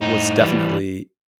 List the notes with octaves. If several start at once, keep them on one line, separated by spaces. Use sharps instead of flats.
A2 D#4
E3 G3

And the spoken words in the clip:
was definitely